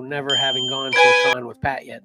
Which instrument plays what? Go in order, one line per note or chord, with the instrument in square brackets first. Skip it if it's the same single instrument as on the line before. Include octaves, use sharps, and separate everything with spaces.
[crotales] G7
[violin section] B4 G#5 [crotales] G#6 D7